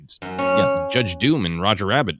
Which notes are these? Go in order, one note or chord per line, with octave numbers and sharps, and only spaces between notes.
F#2
C#4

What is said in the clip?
It's Yeah. Judge Doom and Roger Rabbit.